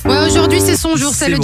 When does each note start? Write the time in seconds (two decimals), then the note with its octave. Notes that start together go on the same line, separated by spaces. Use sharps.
0.05 G2
0.35 G2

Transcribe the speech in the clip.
Ouais, aujourd'hui c'est son jour, c'est le bon.